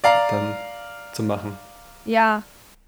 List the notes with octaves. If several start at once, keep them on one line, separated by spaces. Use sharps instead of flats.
D5 F5 A#5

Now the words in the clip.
dann zu machen. Ja.